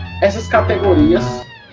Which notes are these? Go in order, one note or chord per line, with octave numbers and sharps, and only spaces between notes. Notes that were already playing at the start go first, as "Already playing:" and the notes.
Already playing: F2
F#2
F2
F#2
A#2
B2